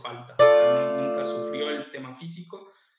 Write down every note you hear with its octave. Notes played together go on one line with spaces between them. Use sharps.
A3 F4 D5